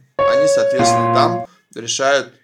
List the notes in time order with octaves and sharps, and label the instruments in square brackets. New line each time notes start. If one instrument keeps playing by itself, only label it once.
[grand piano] C#5
[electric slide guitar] A#2 F4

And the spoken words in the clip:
Они, соответственно, там решают